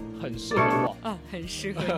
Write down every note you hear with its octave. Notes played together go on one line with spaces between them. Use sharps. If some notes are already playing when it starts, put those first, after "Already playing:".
Already playing: A2
D5
B2 A3 D4 C#5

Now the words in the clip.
很适合我，啊，很适合